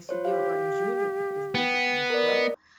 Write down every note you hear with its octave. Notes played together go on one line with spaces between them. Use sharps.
F4 C5 C#5
G4 F5
B3 G5
A#4 D5
D#5